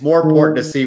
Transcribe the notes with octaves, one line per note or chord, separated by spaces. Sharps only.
D#3